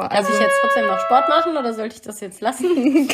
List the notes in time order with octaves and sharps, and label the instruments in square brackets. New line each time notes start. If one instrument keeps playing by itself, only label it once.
[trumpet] C#5
E5